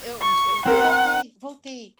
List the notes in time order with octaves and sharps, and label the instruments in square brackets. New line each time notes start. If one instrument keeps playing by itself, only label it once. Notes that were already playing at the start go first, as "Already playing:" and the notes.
[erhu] C#6
[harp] C4 A#4 [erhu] F#5